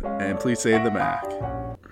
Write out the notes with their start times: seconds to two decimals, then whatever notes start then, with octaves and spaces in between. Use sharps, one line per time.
0.03 G#3 C#4 F5
0.29 A4 C#5 D5
0.73 E5 F#5 C#6 A#6 D7
0.99 F5 F#5 G#5 B5 C6 D#6
1.22 D4 G4 D5
1.41 A#1 C#4 F#5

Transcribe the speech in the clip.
And please say the Mac.